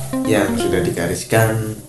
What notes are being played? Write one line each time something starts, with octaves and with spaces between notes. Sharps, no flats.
C4
C4
D#4
A#3
F4